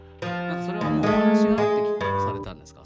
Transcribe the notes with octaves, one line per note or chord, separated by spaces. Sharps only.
F3
D#2
G#3 A3
G#3
G2